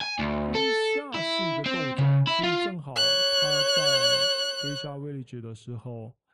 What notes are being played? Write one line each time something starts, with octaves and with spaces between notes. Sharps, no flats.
G#5
D2
A4
E4
C4
C#3
E4
F4
C#5 F#6